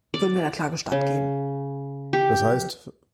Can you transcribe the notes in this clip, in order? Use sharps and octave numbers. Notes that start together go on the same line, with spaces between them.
D5
C#3
G4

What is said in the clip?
würden wir der Klage stattgeben. Das heißt,